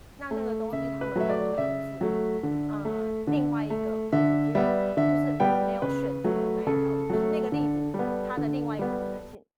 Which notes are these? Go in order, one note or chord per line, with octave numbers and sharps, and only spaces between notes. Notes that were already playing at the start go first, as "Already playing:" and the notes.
A3
C#3 E5
B4
F#3 A3 E5
D5
C#3 E5
F#3 A3
D3
A3
D3
A3
D3 E5
G3 B3 E5
D3 E5
G3 B3 G5
C#3 B4
F#3 A3
C#3 A4
F#3 A3
D3
G3
B3
D3
G3 B3